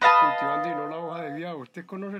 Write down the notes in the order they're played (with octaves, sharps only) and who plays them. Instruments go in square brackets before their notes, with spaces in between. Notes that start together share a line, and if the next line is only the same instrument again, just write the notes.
[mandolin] B4 D#5 F5 A5